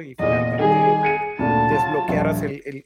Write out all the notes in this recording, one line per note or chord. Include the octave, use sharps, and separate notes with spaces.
E2 A#2 D#5
D#3 G3 G#4
G#6 C#7 D#7
D2 A#2 A5
F#3 F4
D#1 A#1 E5